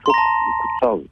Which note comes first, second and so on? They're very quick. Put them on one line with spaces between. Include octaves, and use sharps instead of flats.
C6 A#5 A#6 A5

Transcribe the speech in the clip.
çok kutsal